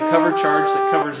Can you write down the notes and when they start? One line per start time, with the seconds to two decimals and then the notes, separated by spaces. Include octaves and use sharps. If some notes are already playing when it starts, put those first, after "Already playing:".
Already playing: D#4
0.31 G4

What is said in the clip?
cover charge that covers